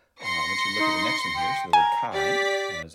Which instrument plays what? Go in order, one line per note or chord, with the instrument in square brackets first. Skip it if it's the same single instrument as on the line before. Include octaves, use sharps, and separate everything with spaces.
[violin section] C6 A#6 C#7
[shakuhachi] D#4
G5
[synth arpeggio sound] G#5 [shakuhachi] A#5
[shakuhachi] G4 [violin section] D5 B6